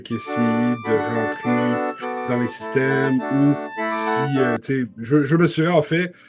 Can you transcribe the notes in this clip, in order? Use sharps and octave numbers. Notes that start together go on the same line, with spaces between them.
D6
D4 F#4 A4
D4 F#4 A4 B5
F#5
A5
B3 D4 F#4 A4 D6
F#6
E6
B3 F#4 A4 D6
D6
B5
A5
A3 E4 A4 A5
F#5
A5
A3 D4 F#4 A4 A5
A3 E4 A4 B5
D6
F#5
D4 F#4 A4 E5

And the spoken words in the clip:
qui a essayé de rentrer dans les systèmes ou si, euh, tu sais, je, je me suis en fait,